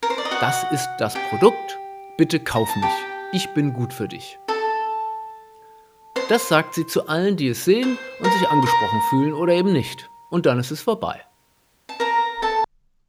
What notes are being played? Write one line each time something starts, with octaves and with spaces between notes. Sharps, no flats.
A#4
C5
D5
D#5
F#4 F#5
G4 G5
A#5
A5
G4 G5
A4 A5
C5 C6
C5 C6
A#4 A#5
C6
A#4 A#5
A5
A#4 A#5
A4 A5